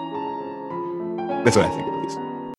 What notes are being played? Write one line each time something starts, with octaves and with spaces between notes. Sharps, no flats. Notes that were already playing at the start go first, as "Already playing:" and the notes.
Already playing: E3 C#4 A#5
G#3 A5
A#5
C4
F3 B5
A3
G5
C#4 G#5
A5
D#3 A#5
G3
B3